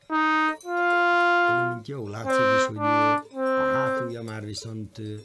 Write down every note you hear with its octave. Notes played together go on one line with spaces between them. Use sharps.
D#4
F4
C4
D4
C4